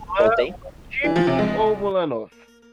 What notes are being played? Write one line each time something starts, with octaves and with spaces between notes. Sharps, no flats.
E3
F3
C3
G#3